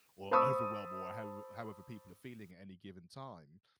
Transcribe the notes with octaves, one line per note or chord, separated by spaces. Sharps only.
C5 A5 B5 C#6 D#6 E6